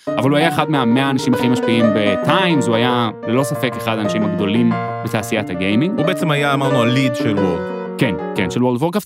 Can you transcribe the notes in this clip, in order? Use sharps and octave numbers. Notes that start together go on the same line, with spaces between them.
D3 D#5
F3
D3 F#5
D3 A#4
D4 A#4
D3 A#4
G#4
D3
D3 A#4
B4
B3 A#4
B3
B4
D3
D5
D#5
D4
B3 D#5
F3
D5
F3
A#4
D4
A#2 A#4
A#2 B4
A#3
A#3 D5
A#2 D5
A#2
A#2
A#2
F3 D#5
F3
A#3
F3
A#2 F5
A#2
A#2
A#2
D3
D4
F#3
D4
D5
D3 D#5
D3
A#3
D3
B4
A#3 D5
D4
D4
D3
F#3 B4
F#3
A#3
F#3
D4 A#4
F#3 G#4
B2 A#4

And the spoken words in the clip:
אבל הוא היה אחד מהמאה האנשים הכי משפיעים ב-Times, הוא היה ללא ספק אחד האנשים הגדולים בתעשיית הגיימינג. הוא בעצם היה, אמרנו, הליד של וולד. כן, כן, של World of Warcraft.